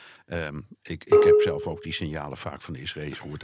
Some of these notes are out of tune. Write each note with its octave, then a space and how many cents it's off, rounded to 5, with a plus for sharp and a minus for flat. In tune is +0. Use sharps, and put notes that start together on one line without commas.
G#4 +20